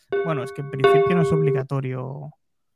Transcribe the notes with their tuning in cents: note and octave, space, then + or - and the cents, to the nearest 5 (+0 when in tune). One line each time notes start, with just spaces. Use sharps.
G4 +35
G4 +30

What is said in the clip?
Bueno, es que en principio no es obligatorio